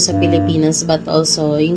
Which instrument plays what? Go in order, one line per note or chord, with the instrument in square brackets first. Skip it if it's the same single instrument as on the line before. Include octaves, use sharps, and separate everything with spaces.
[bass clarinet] G2